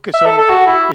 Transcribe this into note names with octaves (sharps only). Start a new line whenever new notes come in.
E5
A4
A4
F#4
E4